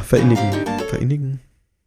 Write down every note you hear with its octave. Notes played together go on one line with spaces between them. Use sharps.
G#2 C#3 E3 B3
C3 G4 B4 F5 A#5
D3 D#4 G4
G2 A#3 A5
A4 C#5